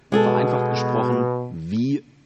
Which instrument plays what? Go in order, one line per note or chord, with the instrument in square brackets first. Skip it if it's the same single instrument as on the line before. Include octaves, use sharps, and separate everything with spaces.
[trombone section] B2 [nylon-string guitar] G#3 G#4 A4